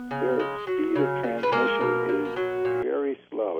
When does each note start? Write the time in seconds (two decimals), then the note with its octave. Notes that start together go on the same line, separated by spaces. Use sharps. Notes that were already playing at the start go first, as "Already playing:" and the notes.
Already playing: B3
0.11 C#3
0.40 G#3
0.67 F#3
0.96 C#3
1.24 C#3
1.43 B4
1.52 G#3 A#3 A#4
1.81 B2
2.09 B2
2.36 F#3
2.65 A#2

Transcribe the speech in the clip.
their speed of transmission is very slow.